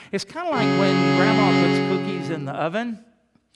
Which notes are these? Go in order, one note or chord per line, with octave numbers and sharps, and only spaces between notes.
C#3 F#3 G#4